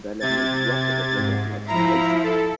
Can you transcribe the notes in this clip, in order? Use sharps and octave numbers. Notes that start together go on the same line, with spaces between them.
C3 G#6 A6
G#2
F3 E4 A#5
A4